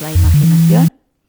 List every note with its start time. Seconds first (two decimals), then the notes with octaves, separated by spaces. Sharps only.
0.15 F2
0.25 E2
0.34 D3
0.43 E3